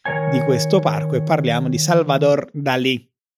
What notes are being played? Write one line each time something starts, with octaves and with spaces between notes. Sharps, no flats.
D#3 A#4 C#5 G#5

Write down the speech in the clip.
di questo parco e parliamo di Salvador Dalì.